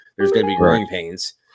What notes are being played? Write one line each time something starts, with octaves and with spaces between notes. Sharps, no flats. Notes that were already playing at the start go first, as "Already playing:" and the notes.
G4
A#4
G#5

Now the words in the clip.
there's going to be growing right. pains.